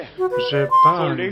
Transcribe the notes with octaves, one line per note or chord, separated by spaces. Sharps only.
F#4
B4
D5
C6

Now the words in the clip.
że Pan